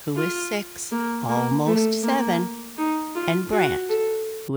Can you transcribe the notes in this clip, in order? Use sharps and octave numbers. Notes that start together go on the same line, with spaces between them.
F4
A#3
A#3
A3
A#3
D#4
F4
F#4
A4